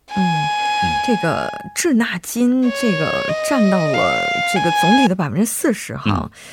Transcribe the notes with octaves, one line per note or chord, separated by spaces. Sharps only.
G#5
C#5
D#5
F5
G#5